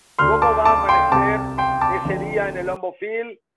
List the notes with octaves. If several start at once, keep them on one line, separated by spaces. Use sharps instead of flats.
D2 D3 C6 F6
A5 D6
A5 D6
G5 C6
C2 C3 A5 D6
G5 C6
A5 D6
F1 F2 D3